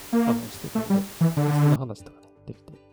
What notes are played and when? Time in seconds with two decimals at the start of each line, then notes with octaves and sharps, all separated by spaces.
0.13 A#3
0.75 A3
0.90 G3
1.21 E3
1.37 D3